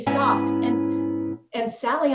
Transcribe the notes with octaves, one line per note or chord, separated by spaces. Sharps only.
G#2 B3 C#4 E4 G#5 A#5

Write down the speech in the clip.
soft. And and Sally,